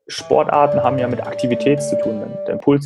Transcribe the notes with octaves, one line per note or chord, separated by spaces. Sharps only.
E3
D3
G2
G2
A2
A3
G3
A3
G3
G3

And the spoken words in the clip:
Sportarten haben ja mit Aktivität zu tun. Der Impuls